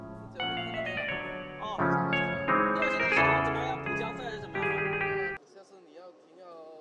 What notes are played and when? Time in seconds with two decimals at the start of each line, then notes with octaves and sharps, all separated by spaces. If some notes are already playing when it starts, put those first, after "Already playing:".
Already playing: A2 F3 G#3 C#4
0.40 A#2 F3 A3 C#4 F4 F#5
0.57 F5
0.74 E5
0.86 D#5
0.97 D5
1.09 D3 F#3 B3 C#5
1.78 F#2 C#3 F3 A3 C#4
2.13 C#5
2.48 E3 G#3 C4 D#4
2.82 C5
3.00 A#4
3.12 G#4
3.17 E2 C#3 E3 A4
3.86 F#2 C#3 F3 G#3 G#4
4.55 G2 D#3 G3 B3 D#4 G4
4.62 G#4
4.71 G4
4.78 G#4
4.85 G4
4.93 G#4
5.01 G4